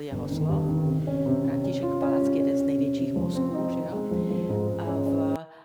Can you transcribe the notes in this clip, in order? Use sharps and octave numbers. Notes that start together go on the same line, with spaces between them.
G1
D#3
G2
D#3
C3
C#4
C3
C3
C#4
F4
C#4
G3
C#4
C#4
C3
C3
F3
C4
D#4
C4
G#3
F3
F3
G#2
G#3
C#4
C#4